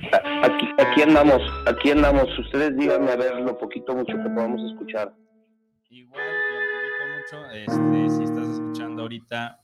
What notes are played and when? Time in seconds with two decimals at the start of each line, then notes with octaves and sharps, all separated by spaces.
0.24 D4
0.80 B2
1.15 C#2
1.48 E6
1.77 B4
1.96 G#1
2.84 F#4 B4 D#5
4.08 A3
6.14 G#4 B4 A6
7.67 A#2 D#3